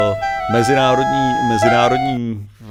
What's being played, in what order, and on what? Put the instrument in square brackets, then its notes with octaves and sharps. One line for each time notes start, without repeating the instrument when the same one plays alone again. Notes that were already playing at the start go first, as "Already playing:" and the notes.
Already playing: [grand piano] E5
[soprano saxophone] G5
F#5
G5
G#5
[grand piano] E5
[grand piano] F5 [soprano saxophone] G5
[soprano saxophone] F#5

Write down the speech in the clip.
mezinárodní, mezinárodní